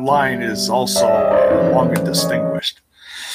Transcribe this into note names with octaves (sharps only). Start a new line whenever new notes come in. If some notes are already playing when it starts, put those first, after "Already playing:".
Already playing: E5
B2 G3
D5 E5
C#5 D#5
C5 D5
F2 C#3 E3 A3 B4 C#5
C#5 D#5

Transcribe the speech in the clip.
line is also uh, long and distinguished.